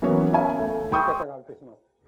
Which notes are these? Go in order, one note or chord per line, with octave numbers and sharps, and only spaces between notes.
E3 F#3 A#3 B3 C#4 C#5
C#5 E5 F5 G#5
A3
G5 C6 C#6 D#6 E6 G6